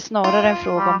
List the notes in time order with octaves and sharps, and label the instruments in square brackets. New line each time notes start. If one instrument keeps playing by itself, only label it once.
[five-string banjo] F4
[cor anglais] G3